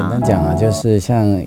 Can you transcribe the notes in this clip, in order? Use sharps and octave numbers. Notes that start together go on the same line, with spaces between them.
D2 D3 F#3 E5 G#5
C#5 E5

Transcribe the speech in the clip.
简单讲啊，就是像